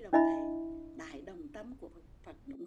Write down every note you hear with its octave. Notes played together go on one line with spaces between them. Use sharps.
D4 E4 D#5 E5 B5